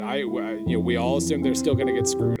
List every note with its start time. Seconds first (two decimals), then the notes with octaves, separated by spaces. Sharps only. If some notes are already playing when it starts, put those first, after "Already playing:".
Already playing: G#3
0.27 E4
0.66 F2
1.05 E3
1.42 C4
1.81 G4
2.19 A#2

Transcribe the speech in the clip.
I, uh, you know, we all assume they're still going to get screwed.